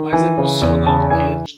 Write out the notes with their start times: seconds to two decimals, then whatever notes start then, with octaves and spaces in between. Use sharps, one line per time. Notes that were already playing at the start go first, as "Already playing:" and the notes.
Already playing: D#3
0.13 E3
0.38 C#3
0.62 E2
0.86 C#3 A5
1.10 E3 G#5